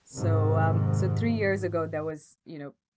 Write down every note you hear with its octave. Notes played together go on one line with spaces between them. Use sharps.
F2 G#2 C3 D#3